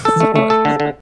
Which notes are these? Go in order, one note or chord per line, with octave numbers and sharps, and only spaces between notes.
A4
A3
A3
A4
D3
D3